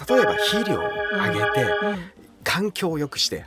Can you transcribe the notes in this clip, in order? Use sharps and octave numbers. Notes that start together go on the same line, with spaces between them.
G#4 D#5 G#5 D6 F#6 G#6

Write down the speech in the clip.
例えば肥料をあげて、うん。環境を良くしてうん。